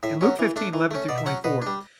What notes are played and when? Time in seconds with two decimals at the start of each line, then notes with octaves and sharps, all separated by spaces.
0.03 A2 E5
0.21 F#3 C#4
0.39 E3
0.56 A3 D4
0.74 E3
0.91 A3 C#4
1.09 B2 D5
1.18 E5
1.26 F#3 C#4 F#5
1.44 B2 B4
1.62 G3 D4